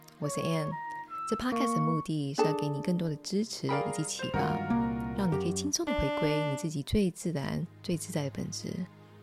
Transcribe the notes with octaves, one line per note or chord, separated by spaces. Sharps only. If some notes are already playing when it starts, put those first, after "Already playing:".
C#5
A#5
E6
A#3 C#6
D4 G#4 A4 A5
G#4 A#4 D5 F5 G5 B5
C5 F7
G2 D#3 G#3 F4 F#4 A#4
C2 A#2 A#3
F#2 G4
D4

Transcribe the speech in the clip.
我是 Ann。这 Podcast 的目的是要给你更多的支持以及启发，让你可以轻松的回归你自己最自然、最自在的本质，